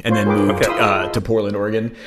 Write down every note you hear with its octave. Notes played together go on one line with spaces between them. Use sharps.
F4 C5 C#5 C6
G#4 A#4 B4 G5 B5 D6
F4
E4 F5 B5 C6 D#6 E6
F4 G#4 A4 D#5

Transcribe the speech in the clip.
and then moved okay. uh, to Portland, Oregon.